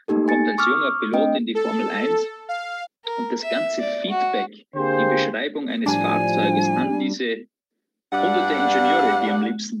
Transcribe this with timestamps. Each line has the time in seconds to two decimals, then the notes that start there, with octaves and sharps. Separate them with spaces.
0.08 A3 A#3 D#4 G4 A4
0.28 G#5 A6 C#7
0.58 C#6 D6 E6 F6
1.13 A3 C4 D4 D#5 G5 D7
1.55 A4
2.49 F5
3.05 A#4
3.42 E5
3.80 D5
4.09 F#4
4.75 D3 A#3 C4 G4 G#4 C5
5.86 A2 F3 G3 D4 G#5
8.13 G2 G3 D4 F#5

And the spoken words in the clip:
man kommt als junger Pilot in die Formel 1 und das ganze Feedback, die Beschreibung eines Fahrzeuges an diese hunderte Ingenieure, die am liebsten